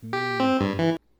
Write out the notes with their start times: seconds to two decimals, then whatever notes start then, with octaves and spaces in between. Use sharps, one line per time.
0.13 G4
0.40 C4
0.61 G2
0.79 E3